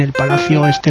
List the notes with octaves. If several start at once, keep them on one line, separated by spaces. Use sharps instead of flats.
C5
F4
F#3
G5